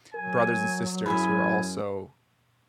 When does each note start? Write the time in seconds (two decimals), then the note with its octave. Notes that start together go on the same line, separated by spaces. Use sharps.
0.14 F#3 A#4 G#5
1.06 F#2 E4 G#4 E5 G#5 B5